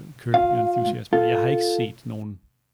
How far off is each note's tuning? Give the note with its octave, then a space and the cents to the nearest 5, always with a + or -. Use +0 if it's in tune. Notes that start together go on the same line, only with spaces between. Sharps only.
F4 +30 F5 +0
F4 +0 A4 +0